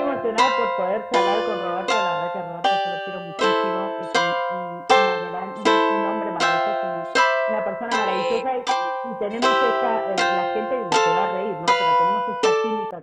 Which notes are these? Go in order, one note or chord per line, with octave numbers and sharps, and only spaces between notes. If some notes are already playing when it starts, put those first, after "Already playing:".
Already playing: F4 C5 E5 G5
C5 F5 B5
F4 B4 D5
C5 F5 A5
G4 D5 G5
E4 A4 C5 E5
C5 F5 B5 D6
A4 C5 G5 D6
E4 A4 C5
F4 C5 E5 G5
C5 E5 B5 D6
A4 C5 G5 B5
C5 G5 B5 D6
E4 G4 C5 E5
F4 C5 G5
A4 C5 F5 A5
B4 F5 B5
A4 D5 A5 D6